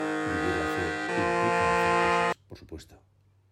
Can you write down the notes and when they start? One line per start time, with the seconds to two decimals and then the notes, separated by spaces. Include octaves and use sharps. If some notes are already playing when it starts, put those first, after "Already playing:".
Already playing: G#2 D#3
0.28 G4
1.08 A#2 F3
1.88 G#4